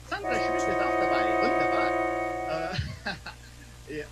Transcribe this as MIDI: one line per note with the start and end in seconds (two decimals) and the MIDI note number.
0.23 2.72 64
0.23 2.72 65
0.23 2.72 72
0.23 2.72 73
0.23 2.72 75
0.23 2.72 78